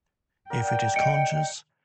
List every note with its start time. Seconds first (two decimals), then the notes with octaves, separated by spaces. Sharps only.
0.50 A#4 D5 F#5 G5
0.96 D#5 C#7 D7